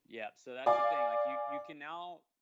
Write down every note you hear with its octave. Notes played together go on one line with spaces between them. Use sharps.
D5 F5 G#5 D6